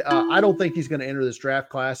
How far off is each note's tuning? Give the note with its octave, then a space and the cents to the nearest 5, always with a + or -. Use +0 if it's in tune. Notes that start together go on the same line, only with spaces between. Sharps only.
E4 +15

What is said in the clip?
Uh, I don't think he's going to enter this draft class.